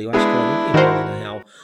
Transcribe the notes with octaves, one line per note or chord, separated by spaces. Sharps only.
G#3 B3 D4 E4 G#4
D#3 F#4 A#4 C5 F#5